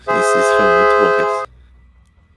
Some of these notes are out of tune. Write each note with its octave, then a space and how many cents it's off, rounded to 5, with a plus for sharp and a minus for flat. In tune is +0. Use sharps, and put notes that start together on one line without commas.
G#4 +0 C5 -15 E5 +5